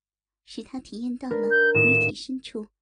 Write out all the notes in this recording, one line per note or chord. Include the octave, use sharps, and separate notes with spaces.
D4 A#4 B4
G6
D#1 A2 D#5 E7